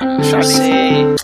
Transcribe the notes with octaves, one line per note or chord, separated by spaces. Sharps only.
C4
D3
C4
C4
C4
D3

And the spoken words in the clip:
Charlize, Sei.